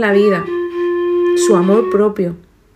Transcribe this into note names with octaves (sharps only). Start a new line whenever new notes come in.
F#4
G4
F4
F4
F4
F#4